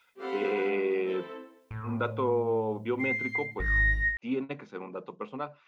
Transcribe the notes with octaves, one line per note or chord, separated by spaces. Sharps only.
C4 G4 A4 F5 F#5 B5
G#3 F#4
C4 E4 A4
A2
C7
G#1 A#6